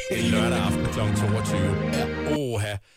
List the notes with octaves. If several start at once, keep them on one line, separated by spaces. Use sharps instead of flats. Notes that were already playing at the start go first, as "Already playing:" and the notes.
Already playing: C5
F2 F3 A#3
D#2 D#3 A#3
G#2 F3 G#3 C5
D#2 D#3 G#3
D#2 D#3 A#3 A#4